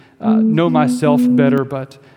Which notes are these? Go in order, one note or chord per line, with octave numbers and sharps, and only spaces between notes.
A3
B3
B3